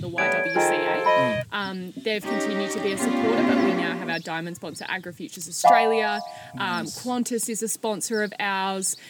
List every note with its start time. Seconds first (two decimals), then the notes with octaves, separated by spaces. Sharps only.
0.18 G3 A3 B3 C#5 A5 G#6 D7
0.55 D#3 F3 F4 G#4 A4 C5 G5
1.06 D#5 B5
2.24 C#4 D#4 G4
2.98 A3 B3 C#4 D4 F4 G4
5.64 D#5 F5 F#5 G#5 B5 D6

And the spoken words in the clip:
the YWCA. Um, they've continued to be a supporter, but we now have our diamond sponsor, AgriFutures Australia. Um, Qantas is a sponsor of ours.